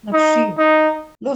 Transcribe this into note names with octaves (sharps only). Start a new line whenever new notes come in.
D#4
D#4